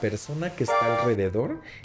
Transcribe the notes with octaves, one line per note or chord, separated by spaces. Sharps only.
A#4 D5 F5 G5 D6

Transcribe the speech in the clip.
persona que está alrededor